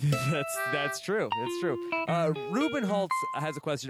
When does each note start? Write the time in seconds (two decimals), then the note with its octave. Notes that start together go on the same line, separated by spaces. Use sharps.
0.12 E5
0.57 G4
1.32 A#5
1.46 F4
1.92 E4
2.08 E3
2.36 G#4
2.61 A#4
2.89 F#3
3.11 C6